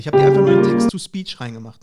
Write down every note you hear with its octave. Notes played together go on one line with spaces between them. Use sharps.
C#3 G4
G3
F4
A#3